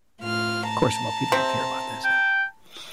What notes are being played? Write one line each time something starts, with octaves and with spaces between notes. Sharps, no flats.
A2 F4 F6
A5 A#5
C3 C4
G5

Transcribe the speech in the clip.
course of all, people don't care about this now.